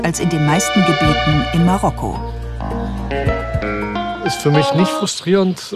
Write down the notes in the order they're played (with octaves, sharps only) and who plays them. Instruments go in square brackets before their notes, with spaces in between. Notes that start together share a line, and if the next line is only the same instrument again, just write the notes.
[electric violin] D5 F#5
[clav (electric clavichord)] G1
C#3
E5
G#2
F4
G5
C#4
D#4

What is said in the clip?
als in den meisten Gebieten in Marokko ist für mich nicht frustrierend,